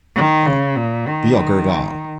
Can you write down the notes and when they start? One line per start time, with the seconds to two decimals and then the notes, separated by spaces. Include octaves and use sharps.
0.16 D#3
0.46 C#3
0.77 A#2
1.08 D#3